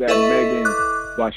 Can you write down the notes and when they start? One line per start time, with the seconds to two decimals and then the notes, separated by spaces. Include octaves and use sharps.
0.08 E4 A4 B4 D#5 E5 C#6
0.65 D6 F#6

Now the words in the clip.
at Megan by